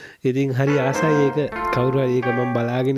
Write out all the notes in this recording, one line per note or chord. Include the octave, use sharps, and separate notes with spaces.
C#4 A4 B4
G#2 A#3 C5
A3 F4
G4 C#5 G5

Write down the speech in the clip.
ඉතින් හරි ආසයි ඒක. කවුරු ඒක මම බලාගෙන